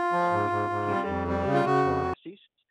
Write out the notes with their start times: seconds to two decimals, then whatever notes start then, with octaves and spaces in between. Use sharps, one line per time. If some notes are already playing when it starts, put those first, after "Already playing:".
Already playing: F4
0.13 F3
0.31 G#2
0.50 G#2
0.70 G#2
0.89 G3
1.07 F2
1.28 G3
1.46 C#3
1.54 F4
1.65 C#3 F#4
1.85 F2